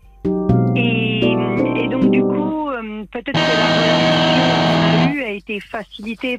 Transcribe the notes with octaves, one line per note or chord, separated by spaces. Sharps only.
F#3 D#4 G4
B2 F#3 G#3 B3 C4 F5
A#3 B3 E4 F#4 A4 D5
C4 C#4 D#4 A4 C5
G3 B3 C4 D#4 G4
E2 D#4